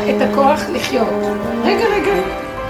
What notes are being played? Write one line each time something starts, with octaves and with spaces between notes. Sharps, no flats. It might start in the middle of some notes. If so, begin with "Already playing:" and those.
Already playing: G#3
G#3
A#3